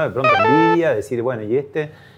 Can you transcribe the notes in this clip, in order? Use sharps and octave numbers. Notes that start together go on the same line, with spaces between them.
D#5
D5
G5
E5
A4